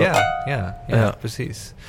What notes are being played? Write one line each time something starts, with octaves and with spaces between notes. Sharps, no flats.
D#5 F5 F#5